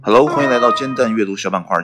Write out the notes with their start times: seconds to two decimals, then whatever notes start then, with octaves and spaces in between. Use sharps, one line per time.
0.27 F4
0.33 E4
0.40 D#5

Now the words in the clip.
Hello，欢迎来到煎蛋阅读小板块。